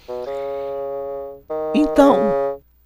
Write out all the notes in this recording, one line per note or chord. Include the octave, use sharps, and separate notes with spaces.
B2
C#3
D#3
D#3
C#3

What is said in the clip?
Então,